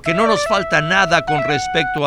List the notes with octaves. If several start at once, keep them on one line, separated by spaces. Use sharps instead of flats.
E5
E5
D5
D5
E5
F#5
E5
F#5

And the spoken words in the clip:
que no nos falta nada con respecto